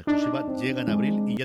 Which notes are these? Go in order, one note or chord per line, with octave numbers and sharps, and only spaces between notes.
D4 D#4
C4
G#3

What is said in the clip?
exclusiva, llega en abril y ya